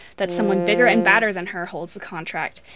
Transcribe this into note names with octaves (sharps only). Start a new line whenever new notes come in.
F3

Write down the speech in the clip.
that someone bigger and badder than her holds the contract.